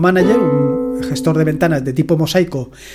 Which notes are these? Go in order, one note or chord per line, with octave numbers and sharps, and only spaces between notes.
B3 C4 A4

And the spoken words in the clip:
Manager, un gestor de ventanas de tipo mosaico